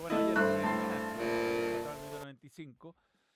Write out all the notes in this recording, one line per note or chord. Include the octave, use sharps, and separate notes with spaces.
A3 E4 D#5
G2 A3 C5 F#6
A2 A5 C6
A#2